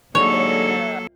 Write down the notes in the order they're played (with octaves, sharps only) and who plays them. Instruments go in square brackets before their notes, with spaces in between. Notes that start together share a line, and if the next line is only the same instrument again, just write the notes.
[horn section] G#2 D3 G3 [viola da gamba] F#3 A#3 A4 [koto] C#5